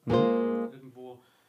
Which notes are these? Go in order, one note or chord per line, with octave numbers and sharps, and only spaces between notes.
G#3 A#3 F4 C5